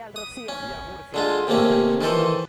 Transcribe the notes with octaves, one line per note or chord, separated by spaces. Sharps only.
D#6
C#4
D3 G#3 F4
D#2 C3 A3 A#3 C#4
D#3 E3 A4 C5